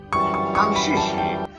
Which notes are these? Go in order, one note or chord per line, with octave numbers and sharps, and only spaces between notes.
F#2 E3 G3 C#6
C#6
C#6
B5
A5
G5